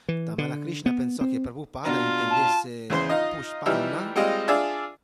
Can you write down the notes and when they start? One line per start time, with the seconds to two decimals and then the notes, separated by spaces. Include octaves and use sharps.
0.09 E3
0.38 D3
0.86 B3
1.21 C4
1.85 B2 D4 F4 A#5
2.30 A5
2.90 E2 C#3 C5 C6
3.09 D#4 F4 D#5
3.66 E3 F3 G3 D#4 E5 F6
4.16 G3 G#3 C4 F4 D#5
4.48 D4 F4 G#4 D5 E5